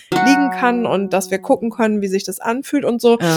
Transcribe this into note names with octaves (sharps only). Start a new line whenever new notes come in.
F#3 F#4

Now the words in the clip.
liegen kann und dass wir gucken können, wie sich das anfühlt und so,